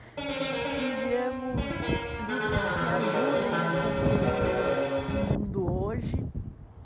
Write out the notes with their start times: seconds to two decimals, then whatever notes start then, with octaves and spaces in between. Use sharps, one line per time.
0.17 C#4
0.29 C4
0.40 C4
0.52 A#3
0.64 C#4
0.76 C4
1.57 C#4
1.70 E4
1.82 A#3
2.28 G#3
2.40 G#3
2.52 G3
2.64 F3
2.75 E3
2.88 C3
3.00 G#2
3.11 A#2
3.23 C3
3.34 G3
3.51 E3
3.70 C3
4.04 C3
4.23 A#2
4.33 A#2
4.40 G#2
4.52 A#2
4.64 C3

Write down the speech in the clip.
enviamos livros que ajudem a compreender o mundo hoje.